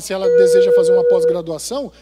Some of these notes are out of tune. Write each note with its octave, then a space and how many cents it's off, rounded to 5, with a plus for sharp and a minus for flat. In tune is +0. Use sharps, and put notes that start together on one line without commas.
B4 -30